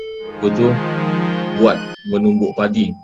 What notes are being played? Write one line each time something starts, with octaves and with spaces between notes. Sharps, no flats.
D#3 F3 G#3
F#6 D#7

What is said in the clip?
apa tu buat menumbuk padi.